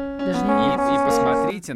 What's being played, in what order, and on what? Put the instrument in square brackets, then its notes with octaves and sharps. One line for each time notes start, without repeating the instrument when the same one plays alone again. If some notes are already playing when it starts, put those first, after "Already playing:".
Already playing: [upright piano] C#4
C#4
B3
[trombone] C#4
C#4
[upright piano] A#3